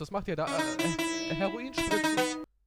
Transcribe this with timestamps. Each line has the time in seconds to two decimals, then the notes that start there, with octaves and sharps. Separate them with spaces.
0.47 C#4
0.58 D#4
0.79 E4
0.99 E4
1.78 E4
1.91 D#4
2.04 D#4
2.17 B3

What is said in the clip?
was macht ihr da? Äh, äh, Heroin spritzen.